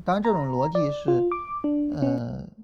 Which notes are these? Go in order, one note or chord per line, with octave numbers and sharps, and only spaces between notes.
A#5
D5
F4
D6
D4
C#4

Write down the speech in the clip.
当然，这种逻辑是，呃，